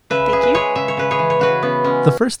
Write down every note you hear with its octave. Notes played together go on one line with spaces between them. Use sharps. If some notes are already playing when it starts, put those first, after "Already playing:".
C#3 B4 E5
C#3 G#4
B4
G#3 G#4 C#5
C#3 E5
C#5
C#3 B4
G#4 C#5
E3
C#5
C#3 F#4 B4
C#3 B3
G#3 C#4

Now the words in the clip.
Thank you. The first